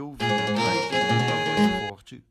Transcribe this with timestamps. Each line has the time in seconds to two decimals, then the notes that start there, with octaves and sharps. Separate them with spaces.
0.20 A#2 G#4
0.29 G#2
0.38 F#2
0.47 G#2
0.56 A#2 A#4
0.66 F#2
0.74 F2
0.83 F#2
0.92 F2 G#4
1.01 F#2
1.09 A#2
1.19 B2
1.28 D#2 D#3
1.46 D#2 D#3
1.57 G#3
1.64 F#2 F#3